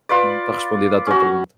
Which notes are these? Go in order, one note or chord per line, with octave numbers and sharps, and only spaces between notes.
F4 B4 D5
C#4 F#4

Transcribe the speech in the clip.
Não está respondida a tua pergunta.